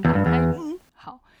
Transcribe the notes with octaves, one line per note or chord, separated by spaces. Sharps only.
E2
G2
E2